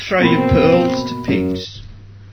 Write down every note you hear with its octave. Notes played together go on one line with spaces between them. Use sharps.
B2 A#3 C4 B5
F#2